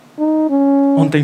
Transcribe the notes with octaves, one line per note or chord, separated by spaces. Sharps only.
D#4
C#4